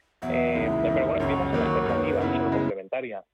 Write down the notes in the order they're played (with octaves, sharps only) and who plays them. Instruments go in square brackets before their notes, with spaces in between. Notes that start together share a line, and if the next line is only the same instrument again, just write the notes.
[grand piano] E2 B2 F#3 [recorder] E5
[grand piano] C#2 C#3 E3 G#3 D#4
F#2 D#3 A#3 D#4
[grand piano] C#2 C#3 F#3 [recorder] C#5
[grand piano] D#2 D#3 F#3 A#3
[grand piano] F#2 [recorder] C#5
[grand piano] D#3 A#3 [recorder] B4
[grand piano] C#3 F#3 B3 E4
C#3 G#3 B3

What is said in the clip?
Eh, pero bueno, empieza a ser alternativa, no solo complementaria.